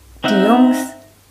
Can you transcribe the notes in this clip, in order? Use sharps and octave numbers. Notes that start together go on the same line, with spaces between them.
C4 D#4 E5 F#5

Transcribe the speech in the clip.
die Jungs,